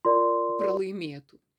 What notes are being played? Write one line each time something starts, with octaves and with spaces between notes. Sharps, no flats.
F4 A#4 D5 C6
D5